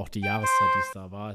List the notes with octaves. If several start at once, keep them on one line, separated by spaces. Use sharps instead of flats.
G5
C5